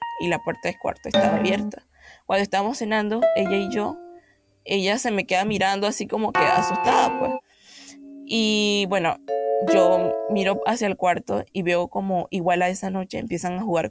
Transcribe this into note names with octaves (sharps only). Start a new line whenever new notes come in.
A#5
A2 G#3 D5 G5
E5
F4
F3 F#4 A5
B3 C4 A#4
A4 C#5 F5
E4 E5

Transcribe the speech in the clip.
y la puerta del cuarto estaba abierta. Cuando estábamos cenando, ella y yo, ella se me queda mirando así como que asustada, pues. Y bueno, yo miro hacia el cuarto y veo como igual a esa noche empiezan a jugar